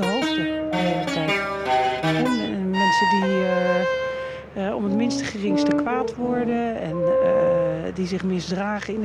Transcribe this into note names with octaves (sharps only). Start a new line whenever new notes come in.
A#4
D#4
F3
C#4
G3
B2
D#3
B4
A#5
C5
B2 C#4
D3 D#3 D4
A3 A4 A#4
D3 E3 A3 A#3
C5